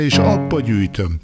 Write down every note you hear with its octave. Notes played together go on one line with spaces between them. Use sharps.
F#2 C#3